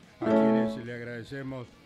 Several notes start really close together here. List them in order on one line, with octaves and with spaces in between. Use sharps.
E4 A3 C#4